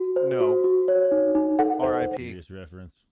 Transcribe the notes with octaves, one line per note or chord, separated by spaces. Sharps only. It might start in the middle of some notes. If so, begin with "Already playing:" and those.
Already playing: F#4
C5
F#4
F#4
C#5
D#4
D#4
A4 F#5
C5